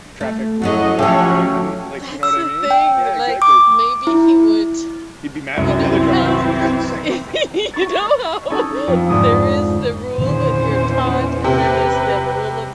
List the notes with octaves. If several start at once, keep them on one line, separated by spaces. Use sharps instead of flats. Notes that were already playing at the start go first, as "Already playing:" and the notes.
A3
F#2 A2 F#3 C#4 D#5 F#5
C#3 F3 A3 C#4 G4 A4 C#5 F#5
F#3
E6
G5
D6
E4
C2 F#2 E3 C4
C#6 A6
C#4 D#4 A4
F2
G#2 D3 G#3 D#6
E2 A#2 D3 D#3 C#4 C5
C3 B4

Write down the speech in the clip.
traffic rule, right? Knowing them, like That's you know what I mean? thing. Yeah, like exactly. maybe he would. He'd be mad at You all the know other drivers. how- You didn't signal. you know how there is the rule that you're taught, and then there's the rule of